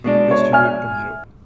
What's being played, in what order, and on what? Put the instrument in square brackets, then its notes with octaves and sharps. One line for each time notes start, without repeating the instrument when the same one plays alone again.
[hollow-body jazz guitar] B2 G#3 D4
[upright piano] C#5
E5 G#5 F6